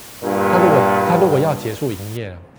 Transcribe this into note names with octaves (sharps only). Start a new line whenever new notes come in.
G2 A#2